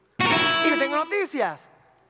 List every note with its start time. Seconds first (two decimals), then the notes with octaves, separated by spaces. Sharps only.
0.21 F#4
0.26 A#4
0.32 E4